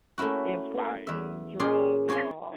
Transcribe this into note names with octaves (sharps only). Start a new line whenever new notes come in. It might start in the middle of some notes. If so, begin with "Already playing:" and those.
A3 A#3 C#4 E4 F#4
E2 E5
A#2 C#4 G#4 D5 C6
C4 C#5 D5 G#5 C6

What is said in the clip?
enforcing drug laws.